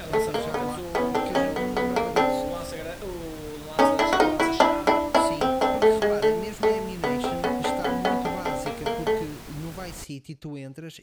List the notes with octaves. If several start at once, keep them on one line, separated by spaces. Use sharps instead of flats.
A3
A#3
B3
B3 C#4
C4 D4
C#4 D#4
B3
B3
A#3
C4 D4
C#4 D#4
D4 E4
F#4
D#4 F4
E4 F#4
D4 E4
D4 E4
D4 E4
C4
C4 D4
A3
G#3
A3
A3
B3
C4
B3 C#4
C4 D4
B3 C#4
B3 C#4
C4 D4
C4 D4
A#3
A#3
A3